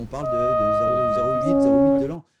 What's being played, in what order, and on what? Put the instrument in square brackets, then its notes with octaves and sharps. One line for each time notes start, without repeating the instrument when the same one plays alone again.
[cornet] D#5
[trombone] C#4